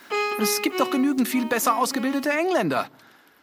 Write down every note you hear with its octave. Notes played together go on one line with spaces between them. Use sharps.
G#4
G#4
F#4
D#4
C#4
C#4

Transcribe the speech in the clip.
Es gibt doch genügend viel besser ausgebildete Engländer.